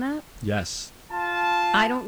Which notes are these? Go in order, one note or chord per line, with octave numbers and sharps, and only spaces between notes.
F4 A5